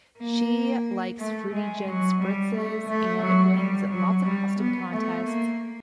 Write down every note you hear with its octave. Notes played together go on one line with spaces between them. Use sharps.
A#3
A3
G#3
F#3
G3
A3
A3
F#3
G3
F#3
G3
B3
A3
A#3